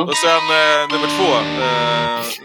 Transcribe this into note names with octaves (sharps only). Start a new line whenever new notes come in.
D#5 A#5 B5
D#2 D4 C6
A#5